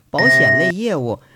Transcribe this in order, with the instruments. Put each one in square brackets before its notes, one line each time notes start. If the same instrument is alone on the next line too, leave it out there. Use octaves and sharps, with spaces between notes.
[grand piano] C3 [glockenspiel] A#6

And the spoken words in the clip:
保险类业务